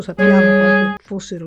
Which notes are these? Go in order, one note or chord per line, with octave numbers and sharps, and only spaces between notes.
G3 G#3 G#4 C#5